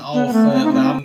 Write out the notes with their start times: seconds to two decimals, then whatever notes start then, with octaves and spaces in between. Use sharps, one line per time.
0.14 B3
0.28 B3
0.33 A3
0.52 C4
0.64 D#4
0.72 C4